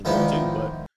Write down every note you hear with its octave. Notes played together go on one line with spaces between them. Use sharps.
D#3 F3 G#3 B3 D4 E4